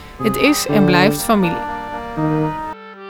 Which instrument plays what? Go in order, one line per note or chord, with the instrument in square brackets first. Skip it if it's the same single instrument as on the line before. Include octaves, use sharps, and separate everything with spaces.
[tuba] C3 [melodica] G#4
[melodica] G3
[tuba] D3 [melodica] G3
[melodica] G3
A#3
D4
A#3
A#3
[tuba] D#3 [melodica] D#4
[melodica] D#4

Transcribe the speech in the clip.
het is en blijft familie.